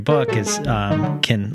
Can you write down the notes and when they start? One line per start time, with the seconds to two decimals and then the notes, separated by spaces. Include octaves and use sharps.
0.09 A#3 A#4
0.28 A#2 F#3 A3 A4
0.46 G#3 G#4
0.65 G1
0.90 D#3 D#4
1.02 D3 F#3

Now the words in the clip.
book is um, can